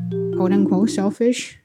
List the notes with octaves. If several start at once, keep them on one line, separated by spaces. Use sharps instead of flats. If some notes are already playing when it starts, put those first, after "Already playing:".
Already playing: A#2 F3
G4
F4
D4
D#4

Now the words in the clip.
quote unquote selfish.